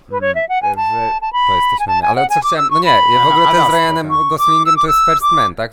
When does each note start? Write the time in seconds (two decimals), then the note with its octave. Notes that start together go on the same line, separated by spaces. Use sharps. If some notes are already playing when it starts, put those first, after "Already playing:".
0.11 B4
0.21 C#5
0.35 E5
0.49 F#5
0.62 G#5
0.76 A5
1.22 A5
1.33 B5
1.79 G#5
1.87 A5
2.02 G#5
2.16 F#5
2.30 G#5
2.43 D6
2.57 E6
2.71 C#6
2.85 B5
4.10 C#6
4.38 D6
4.66 E6
4.77 D6
4.88 E6
5.22 D6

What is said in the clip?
Mm, w, To jesteśmy my. Ale co chciałem... No nie, ja w Aha, ogóle ten z Ryanem tak. Goslingiem to jest First Man, tak?